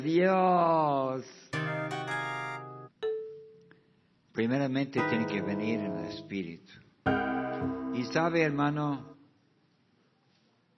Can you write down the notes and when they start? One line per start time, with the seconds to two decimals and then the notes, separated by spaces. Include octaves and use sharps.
1.53 C3 D#3 D5
1.66 D#4 F5
1.91 F#4 G4 G5 C#6
2.07 G#4 F5 G#5 A#5 D6
3.03 A4
4.97 G#2 D#3 D#4 E4 B4
7.06 C2 G#3 F#5 G5 F6 G6
7.61 C2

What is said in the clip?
Dios. Primeramente tiene que venir en el Espíritu. Y sabe, hermano,